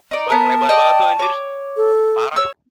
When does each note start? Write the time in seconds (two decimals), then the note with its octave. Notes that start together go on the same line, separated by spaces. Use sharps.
0.11 D#4 D5
0.30 B3 A#4 A5
0.69 D5 D#5 G5
1.19 C#5 D6
1.77 A4
2.36 C#5 E6